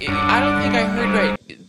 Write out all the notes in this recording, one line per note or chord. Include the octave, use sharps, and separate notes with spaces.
G2 D3 C#5 D5
G3 D5 E5
G#2 G3 A#4 A#5